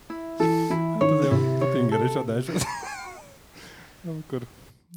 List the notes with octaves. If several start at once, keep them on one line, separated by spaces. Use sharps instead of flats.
E4
E3 A4
E3 E4
D#3 C#5
C3 E4
C#5
A4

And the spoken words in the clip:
Hát azért a butingeres adás az... Amikor